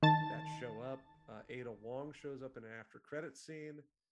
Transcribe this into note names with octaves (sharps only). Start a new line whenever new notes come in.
D#3 A5 A6